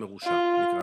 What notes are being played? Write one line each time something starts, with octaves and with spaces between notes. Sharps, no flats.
F4